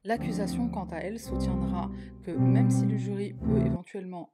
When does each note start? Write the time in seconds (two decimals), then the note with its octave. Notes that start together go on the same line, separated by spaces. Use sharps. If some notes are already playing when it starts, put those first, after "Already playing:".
0.16 D2 D3 F3 C4
1.25 C2 B2 G3 C4
2.33 B2 G3 C4
3.42 D2 C3 E3 A3 C4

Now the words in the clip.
L'accusation, quant à elle, soutiendra que même si le jury peut éventuellement